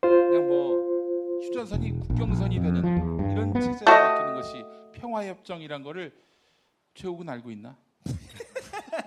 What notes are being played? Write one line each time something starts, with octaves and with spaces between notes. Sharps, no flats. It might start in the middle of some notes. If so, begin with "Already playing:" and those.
F4 C5
E1
A#1
A#1
F2
F3
E2
G2
B3
A3 F#4 G4 D#5